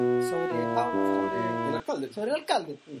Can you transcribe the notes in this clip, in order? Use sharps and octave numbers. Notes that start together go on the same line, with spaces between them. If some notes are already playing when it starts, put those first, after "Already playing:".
Already playing: B2 F#4
A#2 E4
G2
A#2